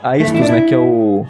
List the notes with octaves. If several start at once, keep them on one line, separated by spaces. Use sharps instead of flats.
A3
E3
E4
D4
E4